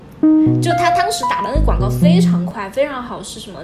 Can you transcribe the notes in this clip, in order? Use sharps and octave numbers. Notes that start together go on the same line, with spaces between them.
D#4
B2
F5
B5
G#1
B2
F3